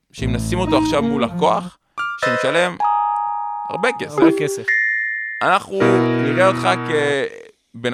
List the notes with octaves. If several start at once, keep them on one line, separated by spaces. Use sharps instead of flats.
A1
D#4
A#3
F3
D6 F6
B4 C5 D#5 E6 A6
G#5 A#5 D#6
E4 G4 G#4
A6 A#6 C7
B2 E4 A#4